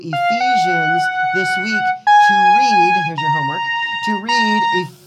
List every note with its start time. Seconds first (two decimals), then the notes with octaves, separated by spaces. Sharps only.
0.13 F5
0.40 F#5
2.07 G#5
3.18 A#5
4.29 A#5